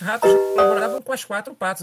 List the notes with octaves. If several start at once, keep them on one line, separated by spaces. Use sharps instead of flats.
D#4 G4 B4 D#5 A#5
C5 D5 F#5 D#6